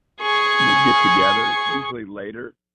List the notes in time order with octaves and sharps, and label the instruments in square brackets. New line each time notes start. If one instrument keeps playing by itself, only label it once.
[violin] G#4 C#6